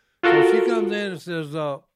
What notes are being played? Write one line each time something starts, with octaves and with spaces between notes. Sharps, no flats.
F4 F#4 A4 A#4